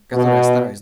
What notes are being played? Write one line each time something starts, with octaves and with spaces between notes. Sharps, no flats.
B2